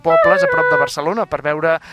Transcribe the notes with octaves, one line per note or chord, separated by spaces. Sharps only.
E5
D5
C#5
B4